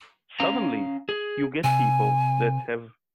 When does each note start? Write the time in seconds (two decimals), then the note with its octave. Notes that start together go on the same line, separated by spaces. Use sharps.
0.40 C#4 F5 A#5
1.09 G#4
1.64 C3 G#5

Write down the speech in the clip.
suddenly you get people that have